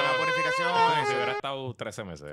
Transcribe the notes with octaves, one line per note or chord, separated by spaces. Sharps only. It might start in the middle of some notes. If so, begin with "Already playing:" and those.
Already playing: C5
A#4
G#4